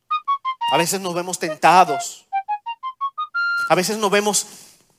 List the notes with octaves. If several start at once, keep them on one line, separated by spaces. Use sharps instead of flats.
D#6
C#6
C6
A#5
D#5
G5
G#5
F5
G5
G#5
A#5
C6
C#6
D#6
F6